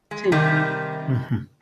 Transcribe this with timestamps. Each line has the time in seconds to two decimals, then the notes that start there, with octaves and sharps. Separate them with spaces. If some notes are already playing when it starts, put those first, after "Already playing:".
0.11 G#3
0.32 C3 D#3 G3